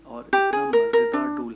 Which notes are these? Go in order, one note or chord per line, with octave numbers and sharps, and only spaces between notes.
G4
G#4
A#4
A#4
D4